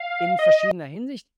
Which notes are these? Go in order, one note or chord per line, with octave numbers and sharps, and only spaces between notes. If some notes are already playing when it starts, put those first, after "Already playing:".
Already playing: F5
D#5